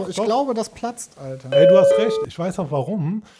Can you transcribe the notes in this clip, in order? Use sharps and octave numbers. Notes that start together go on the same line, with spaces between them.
C#5
A4